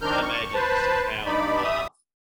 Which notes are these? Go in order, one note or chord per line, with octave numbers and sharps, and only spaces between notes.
D#3 C4 D4 A#4 F6 G6
C#6
B4 C5 A5
G2 D#4 D5 B5
E5 D#6